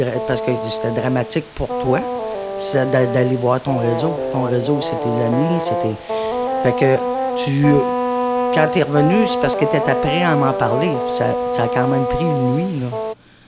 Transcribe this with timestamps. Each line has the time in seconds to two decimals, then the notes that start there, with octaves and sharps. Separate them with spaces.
0.15 A3
1.70 B3
1.85 C4
2.01 B3
2.19 A3
2.35 G3
3.67 F3
3.84 E3
4.01 D3
4.17 C3
4.33 B2
4.50 C3
4.67 D3
4.82 E3
4.99 D3
5.32 E3
5.66 F3
6.09 A3
6.32 B3
6.47 C4
6.64 B3
6.81 C4
6.97 B3
7.14 C4
7.30 B3
7.64 B3
8.96 C4
9.12 B3
9.29 B3
9.46 B3
9.54 G3
9.62 A3
9.84 B3
10.06 C4
10.28 B3
10.49 G3
10.72 A3
10.85 A3
10.94 B3
12.92 A3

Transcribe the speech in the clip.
parce que c'était dramatique pour toi, c'est d'aller voir ton réseau. Ton réseau, c'est tes amis, c'était. Fait que tu, quand tu es revenu, c'est parce que tu étais prêt à m'en parler. Ça, a quand même pris une nuit, là.